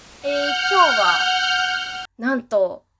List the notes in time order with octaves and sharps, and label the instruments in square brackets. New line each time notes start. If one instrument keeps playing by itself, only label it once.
[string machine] F#5 F6 G6